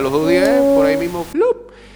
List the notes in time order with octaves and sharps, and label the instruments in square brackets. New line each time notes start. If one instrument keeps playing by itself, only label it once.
[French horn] C#4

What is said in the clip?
los dos días, eh, por ahí mismo, flup.